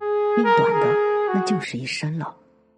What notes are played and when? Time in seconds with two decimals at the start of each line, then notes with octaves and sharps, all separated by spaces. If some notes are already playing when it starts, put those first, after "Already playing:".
Already playing: G#4
0.44 A#4
0.72 G#4
1.28 F#4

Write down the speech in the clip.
命短的那就是一生了，